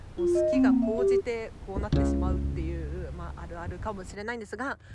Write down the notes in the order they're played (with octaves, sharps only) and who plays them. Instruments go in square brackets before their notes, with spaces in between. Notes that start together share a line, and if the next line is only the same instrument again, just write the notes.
[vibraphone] F4
D#5
C4
A#3
E5
G4
[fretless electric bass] C#2 C#3